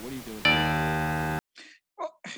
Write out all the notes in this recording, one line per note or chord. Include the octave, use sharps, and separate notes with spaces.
D#2 D5 E6